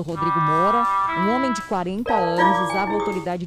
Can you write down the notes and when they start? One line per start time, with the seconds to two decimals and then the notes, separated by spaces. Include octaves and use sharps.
0.17 G3
1.08 E4
2.06 A#4 D5 F5 A5
2.38 E4 F4 D5 F5 D6
2.55 D6
2.70 G#5
2.87 E4 G#4
3.00 G4 D#6